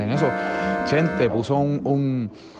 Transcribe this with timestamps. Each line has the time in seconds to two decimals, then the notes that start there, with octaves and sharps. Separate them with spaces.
0.13 A#3 D4 D#4 F4 A4 C5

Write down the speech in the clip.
En eso, Chente puso un,